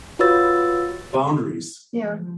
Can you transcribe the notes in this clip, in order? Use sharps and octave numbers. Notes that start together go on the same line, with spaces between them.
F4 F#4 B4 C#5 E6 A6